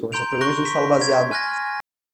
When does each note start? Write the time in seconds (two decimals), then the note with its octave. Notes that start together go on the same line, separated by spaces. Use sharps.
0.12 A#5 C6 G6 D7 F7
0.41 C6 C#6 F#6 A#6
0.65 C6 C#6 B6
1.01 G#6
1.31 G#5 F6 F#6 G#6 A#6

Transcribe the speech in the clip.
começar o programa, a gente fala baseado